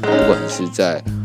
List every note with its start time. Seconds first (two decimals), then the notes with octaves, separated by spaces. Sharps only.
0.03 G#3
0.08 D#4
0.12 C#4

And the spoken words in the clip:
不管是在。